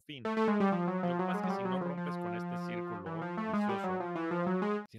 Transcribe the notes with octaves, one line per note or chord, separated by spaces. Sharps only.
A3
A3
G#3
G3
F3
F#3
F3
F#3
G#3
F#3
G3
F#3
F3
F3
E3
F3
A3
G#3
G3
F#3
F3
E3
F3
F#3
G#3